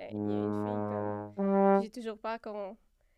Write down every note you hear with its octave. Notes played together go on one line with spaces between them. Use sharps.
G#2
G3